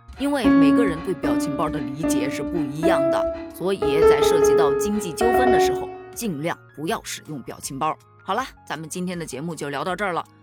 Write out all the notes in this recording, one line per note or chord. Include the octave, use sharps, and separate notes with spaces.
C#4
D4
D4
E4
G#4
A4
G#4
G#4
F#4
F#4
F#4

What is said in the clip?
因为每个人对表情包的理解是不一样的，所以在涉及到经济纠纷的时候，尽量不要使用表情包。好了，咱们今天的节目就聊到这儿了。